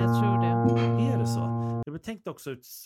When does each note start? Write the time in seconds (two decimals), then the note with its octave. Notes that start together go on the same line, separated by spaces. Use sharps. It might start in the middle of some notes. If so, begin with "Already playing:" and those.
Already playing: A#2
0.64 A#2